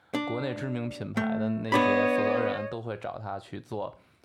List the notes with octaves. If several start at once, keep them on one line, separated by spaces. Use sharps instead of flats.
D4
A3
B3 D4 C#5 D#5 B5